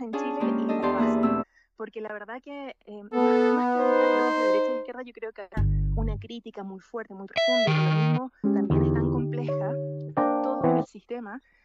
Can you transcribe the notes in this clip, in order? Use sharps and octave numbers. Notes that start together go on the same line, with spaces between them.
C#4 D4 F4 G#4 G#5 A5
F3 G#3 A#3 C#4 D4 G4
D4 A4 D#5
E2 G4 D5 A5 C6
A#3 E4 G#4 B4
B2 A3 C4 E6
B3 A4
D#4 C5
G1
E5
D#3
G#3 C#4 G4
E2 D3 D#4 G4
C#5
A#3 D4 C5 G5 A#5 D6
E3 B3 C4